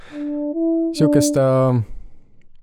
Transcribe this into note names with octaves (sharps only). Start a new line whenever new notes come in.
D4
E4
D4